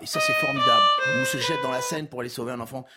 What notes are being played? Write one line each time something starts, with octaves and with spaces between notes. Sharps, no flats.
D#5
D5
C5
B4